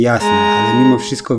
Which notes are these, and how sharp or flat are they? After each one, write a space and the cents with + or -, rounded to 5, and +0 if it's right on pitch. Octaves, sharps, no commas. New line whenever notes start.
G#3 +0 A#5 +0